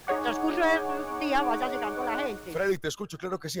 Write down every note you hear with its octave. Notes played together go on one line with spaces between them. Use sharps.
D#4 G#4 C#5 F#5 D6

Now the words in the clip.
transcurso del día vaya llegando la gente. Freddy, te escucho, claro que sí.